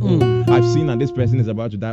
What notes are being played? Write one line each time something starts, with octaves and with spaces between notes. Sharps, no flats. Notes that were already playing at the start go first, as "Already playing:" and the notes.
Already playing: A#2
F#4
F4
A2
A#2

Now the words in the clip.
Mm. Oh, I've seen that this person is about to die.